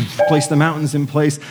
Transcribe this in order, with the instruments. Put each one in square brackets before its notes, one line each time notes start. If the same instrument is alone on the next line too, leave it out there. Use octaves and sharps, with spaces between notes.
[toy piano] D5 G5 G#5